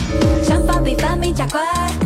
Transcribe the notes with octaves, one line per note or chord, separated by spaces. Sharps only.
D#4 E4 A4 C#5 D5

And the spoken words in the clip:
想法比发明加快，